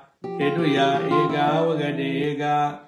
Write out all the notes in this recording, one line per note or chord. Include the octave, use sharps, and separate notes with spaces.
F3 G4
F4
E3 G4
G4
E3 G4
F4
E4
D4